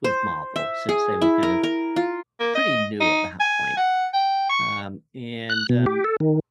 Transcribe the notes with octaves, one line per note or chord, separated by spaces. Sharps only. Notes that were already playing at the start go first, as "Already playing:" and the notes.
C5
E5
G#4
E4
A#4
A#4
F4
A#3
D#5
D#4
G#5
F#5
G5
C#6
F#6
B2
G4
A4
D#3